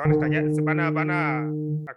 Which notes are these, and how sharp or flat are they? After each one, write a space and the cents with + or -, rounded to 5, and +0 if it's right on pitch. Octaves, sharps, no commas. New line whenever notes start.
D#3 -40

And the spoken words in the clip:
van a estallar, se van a, van a, a